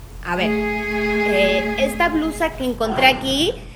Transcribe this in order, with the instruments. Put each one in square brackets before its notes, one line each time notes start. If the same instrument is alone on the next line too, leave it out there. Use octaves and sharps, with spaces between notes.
[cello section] A3 G#4